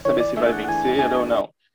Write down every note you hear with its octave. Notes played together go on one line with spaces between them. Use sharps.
E3 C#5
D5
A3 D4 G#4 E5
E5
F#5
F#5
E3 G#5
A3 D4 G#4 G#5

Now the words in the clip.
saber se vai vencer ou não.